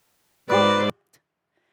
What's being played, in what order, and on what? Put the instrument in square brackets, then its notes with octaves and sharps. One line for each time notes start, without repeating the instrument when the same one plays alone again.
[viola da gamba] G#2 C5 D5 [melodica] B4